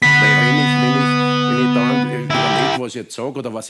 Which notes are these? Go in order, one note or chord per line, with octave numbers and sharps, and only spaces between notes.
D3 B3 B4 B6
E4 G4